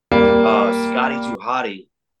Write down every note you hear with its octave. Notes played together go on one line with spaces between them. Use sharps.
G3 A#3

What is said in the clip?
uh Scotty 2 Hotty